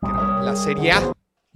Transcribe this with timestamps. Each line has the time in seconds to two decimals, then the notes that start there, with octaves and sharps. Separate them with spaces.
0.03 A1 C3 G3 D#6
0.17 G3 A#4 C#5 E5
0.43 G#4
0.78 F2 D3
0.92 G#1 E3 F#3 B3 F4 G#4 C5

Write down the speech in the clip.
que era la serie A,